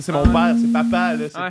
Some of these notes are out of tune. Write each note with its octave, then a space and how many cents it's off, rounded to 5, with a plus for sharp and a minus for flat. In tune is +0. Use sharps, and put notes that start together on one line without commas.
A#3 +0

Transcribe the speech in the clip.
C'est Ah mon ouais. père, c'est papa, là. C'est Ouais.